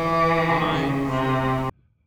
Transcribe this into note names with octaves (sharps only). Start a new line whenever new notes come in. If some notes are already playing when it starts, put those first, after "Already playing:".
Already playing: E3
C#3
C3